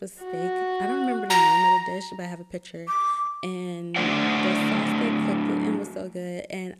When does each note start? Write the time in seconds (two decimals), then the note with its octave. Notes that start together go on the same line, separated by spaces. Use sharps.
0.22 F#4
1.30 A#5
2.88 D6
3.96 F#3 A3 D4 C5 D5 F#5